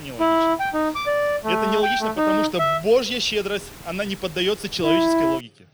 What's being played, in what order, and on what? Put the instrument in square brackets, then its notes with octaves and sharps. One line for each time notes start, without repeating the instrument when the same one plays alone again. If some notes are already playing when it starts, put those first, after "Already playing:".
[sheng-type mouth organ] E4
G5
D#4
D6
D5
A3
G5
A3
D#4
E5
[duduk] E4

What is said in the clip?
нелогично. Это нелогично, потому что Божья щедрость, она не поддается человеческой логике.